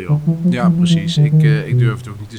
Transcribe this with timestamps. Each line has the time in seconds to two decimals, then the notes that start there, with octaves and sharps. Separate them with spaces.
0.09 D3
0.26 E3
0.44 F3
0.62 F3
0.70 E3
0.78 F3
0.89 E3
1.16 D3
1.32 D#3
1.44 D3
1.70 B2